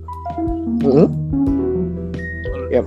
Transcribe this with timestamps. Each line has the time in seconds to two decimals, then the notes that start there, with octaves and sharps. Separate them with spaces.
0.08 B5
0.26 F5
0.38 E4
0.67 A#3
1.06 D#3
1.33 C#4
1.59 F#4
1.75 F3
2.19 A#6
2.45 B4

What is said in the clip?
mm, kalau Yap.